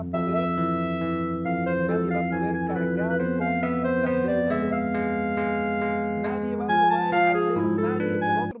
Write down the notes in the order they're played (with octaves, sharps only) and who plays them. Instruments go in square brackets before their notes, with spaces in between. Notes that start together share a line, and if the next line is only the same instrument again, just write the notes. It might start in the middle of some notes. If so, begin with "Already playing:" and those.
Already playing: [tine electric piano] F2
[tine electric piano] F2 [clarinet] E5
[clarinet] E5
[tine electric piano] E3
E3
[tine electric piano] F2 [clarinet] F5
[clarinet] C5
[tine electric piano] F2 [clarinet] A4
[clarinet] F5
[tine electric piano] E3 [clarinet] G#5
[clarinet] G#5
A4
[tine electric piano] F2 [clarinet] B4
[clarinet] B4
B4
[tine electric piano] B3 [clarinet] C5
[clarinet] F5
[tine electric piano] B3 [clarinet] E5
[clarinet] C5
[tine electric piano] B3 [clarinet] C5
[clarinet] D5
[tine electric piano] G#3 [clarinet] E5
[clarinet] F5
[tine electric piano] G#3
G#3
G#3
G#3
[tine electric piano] F3 [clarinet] G#5
[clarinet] A5
[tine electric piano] F3 [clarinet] F5
[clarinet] G#4
[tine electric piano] G#2 [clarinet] E4
[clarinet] A4
[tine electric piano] D4 [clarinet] B4
[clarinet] G#5